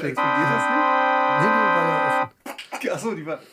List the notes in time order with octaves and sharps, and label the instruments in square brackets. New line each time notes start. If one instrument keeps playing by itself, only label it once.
[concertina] C4 D4 C5 G5 B5 D#6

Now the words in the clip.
Aber explodiert ja. das nicht? Nee, nee, war ja offen. Achso, die war.